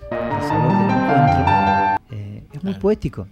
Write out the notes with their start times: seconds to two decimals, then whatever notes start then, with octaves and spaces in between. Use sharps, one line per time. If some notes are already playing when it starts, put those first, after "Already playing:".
Already playing: D5
0.11 A#2 D#5
0.31 D3 A#5
0.50 D#3 A5
0.70 G3 A5
0.89 C4 G5
1.08 D3 F5
1.27 F2 G5
1.47 G2 A5
1.67 G2 G5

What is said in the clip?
el sabor del encuentro. Eh, es muy poético.